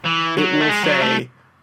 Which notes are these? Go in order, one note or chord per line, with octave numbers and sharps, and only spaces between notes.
E3
F#3
A3
G#3
F#3
A3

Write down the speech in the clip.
It will say